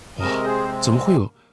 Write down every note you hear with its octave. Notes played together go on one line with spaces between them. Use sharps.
C3 G#3 C4 A#4 D#5
G#4 C5